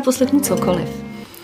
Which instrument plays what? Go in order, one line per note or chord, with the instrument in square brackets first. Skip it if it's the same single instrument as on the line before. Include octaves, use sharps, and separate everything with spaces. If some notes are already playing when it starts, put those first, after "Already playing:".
Already playing: [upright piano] C4
[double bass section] G2 G3 C#4
[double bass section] C#2 C#3 G#3 C4 [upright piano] A#3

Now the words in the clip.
poslechnu cokoliv.